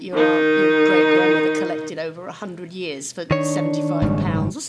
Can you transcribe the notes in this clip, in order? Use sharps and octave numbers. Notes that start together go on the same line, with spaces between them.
D#3 D#4
D#3 D4 C#5
F#1 G#2 G3